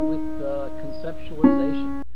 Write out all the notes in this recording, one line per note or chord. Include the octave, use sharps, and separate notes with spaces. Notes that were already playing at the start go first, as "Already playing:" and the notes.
Already playing: D#4
C#4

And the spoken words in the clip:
with uh, conceptualization.